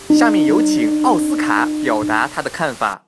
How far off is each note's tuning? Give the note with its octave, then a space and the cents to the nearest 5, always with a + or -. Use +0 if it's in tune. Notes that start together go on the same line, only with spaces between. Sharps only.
D#4 -40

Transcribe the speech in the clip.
下面有请奥斯卡表达他的看法。